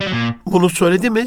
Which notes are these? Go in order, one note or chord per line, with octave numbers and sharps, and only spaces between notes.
G3
F#3
A#2